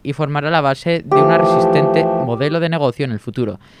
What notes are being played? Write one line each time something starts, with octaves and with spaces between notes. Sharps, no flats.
E3 F3 A3 G4